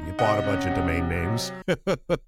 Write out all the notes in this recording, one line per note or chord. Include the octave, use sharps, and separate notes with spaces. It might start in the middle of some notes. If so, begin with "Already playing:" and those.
Already playing: D#4
C3 D#5 F#5
C#4
C3
C3
F#3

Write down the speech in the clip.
You bought a bunch of domain names,